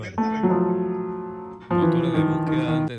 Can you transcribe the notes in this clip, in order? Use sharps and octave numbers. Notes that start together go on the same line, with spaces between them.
A3
F#3
F3
F3
E3
D#3
D#3
D#3